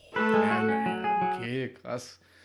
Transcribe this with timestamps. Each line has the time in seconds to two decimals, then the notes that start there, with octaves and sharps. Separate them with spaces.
0.16 A3 A4 B4
0.34 G#3
0.51 F#4
0.68 C#4
0.86 F#3
1.04 G#4
1.22 F#3